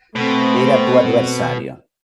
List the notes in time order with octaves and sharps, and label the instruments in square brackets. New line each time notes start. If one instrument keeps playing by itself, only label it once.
[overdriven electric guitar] B2 [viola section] A3 C4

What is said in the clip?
era tu adversario.